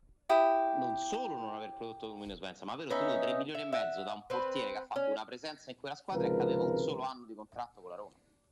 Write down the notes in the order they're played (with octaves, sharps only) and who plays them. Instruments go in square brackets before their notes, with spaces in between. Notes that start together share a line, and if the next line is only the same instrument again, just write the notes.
[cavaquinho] E4 G4 D#6
[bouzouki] B3 C#4 D#4 E5
E5
E5 F#5
C4 B4
C#4
[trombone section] G#1 C#2 C3 F3 A#4 B4